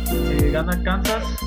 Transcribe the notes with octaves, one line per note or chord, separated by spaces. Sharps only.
C3 F3 B3 D4